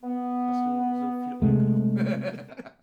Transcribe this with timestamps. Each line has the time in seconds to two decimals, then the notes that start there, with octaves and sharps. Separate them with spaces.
0.04 B3
1.42 C3 G#3 A3